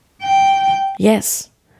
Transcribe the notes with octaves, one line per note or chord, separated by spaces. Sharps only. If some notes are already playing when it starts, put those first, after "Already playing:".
G5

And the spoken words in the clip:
Yes.